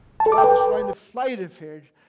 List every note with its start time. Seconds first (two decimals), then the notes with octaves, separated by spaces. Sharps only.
0.20 A5
0.26 A4
0.32 D6
0.38 G5
0.44 B4